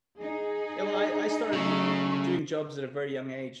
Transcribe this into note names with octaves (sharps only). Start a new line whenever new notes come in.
D#4 G#4
C#3 F#3 A3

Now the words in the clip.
Yeah, well, I, I started doing jobs at a very young age.